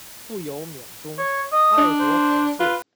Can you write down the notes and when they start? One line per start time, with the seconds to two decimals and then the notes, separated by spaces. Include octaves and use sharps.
1.18 C#5
1.52 D#5
1.77 D4
2.00 C5
2.60 F4 B4